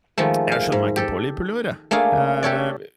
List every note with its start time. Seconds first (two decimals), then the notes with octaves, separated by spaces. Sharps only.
0.18 D#3 F3 G#3 A3
0.52 F5
0.72 G#2
0.96 G4 A4
1.91 A3 A#3 D4 G#4 F5
2.43 G4 A4 C#5 D5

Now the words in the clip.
Jeg skjønner meg ikke på Liverpool i år, jeg. Uh,